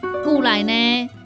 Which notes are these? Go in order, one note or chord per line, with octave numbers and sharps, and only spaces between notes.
F#4
D5
D4
F#5